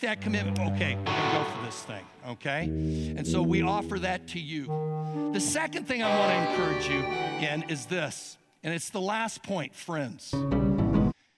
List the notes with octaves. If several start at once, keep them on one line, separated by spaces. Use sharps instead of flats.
G2
A2 F#3 E5 D#6
D#2
E2
D#3
D4
C#2 A#2 D4 G4 B4 D#5
D2 F#4 D5 G5
D3 E3 F#5
C#3
B1 C#3 G3
G#1 B2 E3
D#3 G#3 A#3 B3